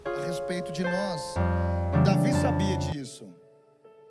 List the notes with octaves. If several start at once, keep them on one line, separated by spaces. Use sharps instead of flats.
F4 G#4 C#5
C5 A5
F2 G3
C#3 E3 F#3 G3 A#3 D4
F2 A5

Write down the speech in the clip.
a respeito de nós. Davi sabia disso.